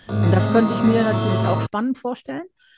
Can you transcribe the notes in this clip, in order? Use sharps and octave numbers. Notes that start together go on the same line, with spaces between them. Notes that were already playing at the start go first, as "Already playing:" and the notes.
C2 G#2
C3
A2 G#3
D#3
C2 A#2
C3
A2 A3
F#3
C3
D#3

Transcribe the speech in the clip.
Und das könnte ich mir natürlich auch spannend vorstellen.